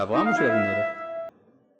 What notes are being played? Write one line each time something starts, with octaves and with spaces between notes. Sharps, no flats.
D#4
F5
E4
E5